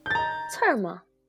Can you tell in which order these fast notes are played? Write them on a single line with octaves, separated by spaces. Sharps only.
G6 A6 A#5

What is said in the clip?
：“刺儿吗？